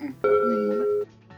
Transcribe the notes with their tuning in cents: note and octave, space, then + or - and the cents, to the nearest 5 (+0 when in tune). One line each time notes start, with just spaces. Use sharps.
G#4 +0